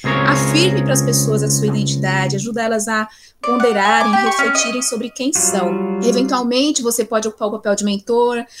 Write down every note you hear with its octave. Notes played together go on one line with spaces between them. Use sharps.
C#2 C4 G#4 A#4 C#5
D5
F#5
G#5
D6
G4
C#6
C#4
D#5
F#3 G3 F4 F#4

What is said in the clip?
Afirme para as pessoas a sua identidade, ajuda elas a ponderarem, refletirem sobre quem são. Eventualmente, você pode ocupar o papel de mentor,